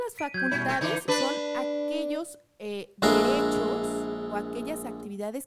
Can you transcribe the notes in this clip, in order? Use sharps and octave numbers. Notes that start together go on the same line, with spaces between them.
B6 D7 D#7
F#3 G6 G#6
B2 G3 C#4 E4
A3
D3 E3 D#4 E4 D5
D4 B4
A#1 G#3 D4 E4 A#4 F5